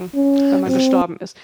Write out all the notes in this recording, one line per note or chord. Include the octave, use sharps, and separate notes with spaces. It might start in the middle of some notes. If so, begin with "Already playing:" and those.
C#4
C4